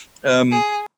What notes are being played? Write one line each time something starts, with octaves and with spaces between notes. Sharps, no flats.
G#4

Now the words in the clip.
ähm,